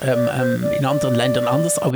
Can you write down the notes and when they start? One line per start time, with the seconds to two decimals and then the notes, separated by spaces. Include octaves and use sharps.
0.12 D5
0.37 C5
0.62 D5
0.88 D5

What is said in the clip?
ähm, ähm, in anderen Ländern anders, aber